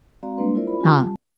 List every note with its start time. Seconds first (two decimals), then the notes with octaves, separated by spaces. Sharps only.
0.23 G#3 C4 F#4 D5 F5 A#5
0.37 G3 G#3 A#3 D4 B4 C6
0.55 E4 F4 A#4 C5 D5 E5
0.67 B5
0.79 C#4 F4 G4 G#5
0.98 G3 A5